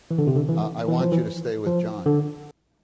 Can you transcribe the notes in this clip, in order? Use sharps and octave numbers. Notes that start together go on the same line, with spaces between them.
E3
D3
C3
D3
E3
E3
F3
E3
F3
D3